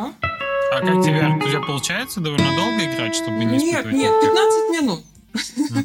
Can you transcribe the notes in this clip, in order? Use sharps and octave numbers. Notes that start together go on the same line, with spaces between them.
E5
C#5
F#3
D#3
D#3
G#4
C#6
E4
A4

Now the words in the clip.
А? Как тебе VR? У тебя получается довольно долго играть, чтобы не Нет, нет, 15 минут.